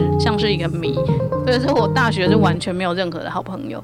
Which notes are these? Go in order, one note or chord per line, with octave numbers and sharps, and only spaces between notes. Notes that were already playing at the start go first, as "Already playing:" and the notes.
Already playing: F2 D3 G#4
D#2 D3
D2 C3 D#3 G#4
C5
A#4
C5
F2 D3 C5
G2 D#3 A#4
G2 D#3 A#4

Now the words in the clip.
像是一个谜。所以说我大学是完全没有任何的好朋友。